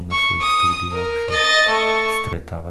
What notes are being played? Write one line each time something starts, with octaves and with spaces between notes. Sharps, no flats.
C#6
D#6
A#4
D#5 A6
A3 C#6